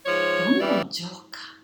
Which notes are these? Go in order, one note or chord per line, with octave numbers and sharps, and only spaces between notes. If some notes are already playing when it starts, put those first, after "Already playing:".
G#2 F3 C#5
E3 G3 D5